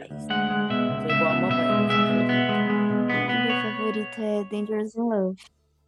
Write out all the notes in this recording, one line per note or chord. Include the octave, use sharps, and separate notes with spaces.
D2
G#3 F#5
G#3
B2 E5
C#2
C#2 E5
B2
B2 E5
G#3
G#3 E5
B2
B3
G#3
G#3
B2
B3
B3
C#5